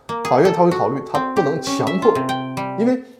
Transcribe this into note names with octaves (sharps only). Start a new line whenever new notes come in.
A#3
G#4
A4
F#4
C4
G4
C#4
E5
F4
C3
G5
G3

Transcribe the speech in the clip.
法院他会考虑，他不能强迫，因为